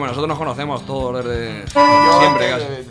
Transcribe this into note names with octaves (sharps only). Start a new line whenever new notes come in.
D4 B5